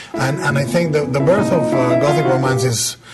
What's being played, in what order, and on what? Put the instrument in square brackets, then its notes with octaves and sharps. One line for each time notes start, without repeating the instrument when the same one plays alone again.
[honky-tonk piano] A3 [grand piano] E4 E5
[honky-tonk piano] F#3
A#2
E2
E2
E2
[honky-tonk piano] C2 [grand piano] E4 E5
[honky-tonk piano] A#2 [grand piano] D#4 D#5
[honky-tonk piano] F3 [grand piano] D#4 D#5
[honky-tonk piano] C#3 [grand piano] E4 E5
[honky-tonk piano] E2 [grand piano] E4 E5
[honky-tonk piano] E3 [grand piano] F4 F5
[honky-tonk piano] D#3 [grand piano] F#4 F#5
[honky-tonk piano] G2 [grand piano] G4 G5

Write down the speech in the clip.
And, and I think the, the birth of uh, Gothic romance is